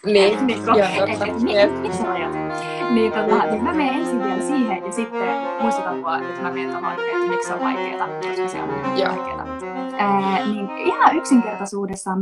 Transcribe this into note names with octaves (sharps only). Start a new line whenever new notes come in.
F#3
G#2
G#2
F#3
D#3
G#2
F2
F2
F2
C3
F2
F#3
F4
D#2
D#3
F4
D#3
F4
F2
D#3
F#3
D#3
F2
F#3
C4
F3
C4
F3
C4
F3
F3
A#3
A#3
C#4
F3
C#4
D#4
C3
C3
F3
C3
C3
F4
F3
A#4
F4
A#4
F3
C4
F#3
F#3
D#3
F#3
F#3
D#2
C#3
C4
F#3
C4
D#2
C4
F#3
C4
C4
C#3
C#3
C4
C4
D#4
A#4
C4
A#4
F#3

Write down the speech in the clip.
Niin, niin että et, mi, yep. mitkä rajat? Niin, tota, niin mä menen ensin vielä siihen ja sitten muistutan mua, että mä menen tuohon, että miksi se on vaikeaa, koska se on hemmin vaikeaa. Ää, niin ihan yksinkertaisuudessaan,